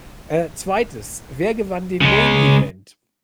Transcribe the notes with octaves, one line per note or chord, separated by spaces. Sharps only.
C#3 G#3